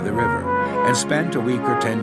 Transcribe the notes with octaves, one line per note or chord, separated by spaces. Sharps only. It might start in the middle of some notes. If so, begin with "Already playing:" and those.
Already playing: F2 C#3 F#3 A#3
A#4
C#3 G#3 C#4 F4 B4
B4
F#3 A#3 F4 G#4 A#4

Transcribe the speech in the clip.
the river, and spent a week or ten